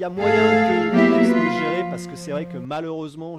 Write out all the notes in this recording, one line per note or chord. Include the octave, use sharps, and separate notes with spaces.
G#2 A3 G#4 A4 F5
F#3 A#3 B3 E4 G4 E5
F4 B4
F3